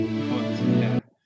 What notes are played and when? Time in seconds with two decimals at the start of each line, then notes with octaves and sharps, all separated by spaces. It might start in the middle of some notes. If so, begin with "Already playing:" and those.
Already playing: A2 A3 E4
0.09 D4
0.51 B2 F#3 A3 B3